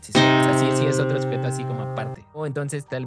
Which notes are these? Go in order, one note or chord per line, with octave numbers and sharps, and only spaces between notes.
C3 D#4 C5